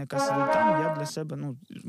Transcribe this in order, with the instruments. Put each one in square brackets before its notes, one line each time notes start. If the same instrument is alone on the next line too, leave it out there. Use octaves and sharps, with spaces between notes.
[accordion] C#4
A3
C#4
D#4